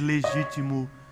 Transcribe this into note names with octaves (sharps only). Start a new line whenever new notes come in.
D#5
C#5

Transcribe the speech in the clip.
legítimo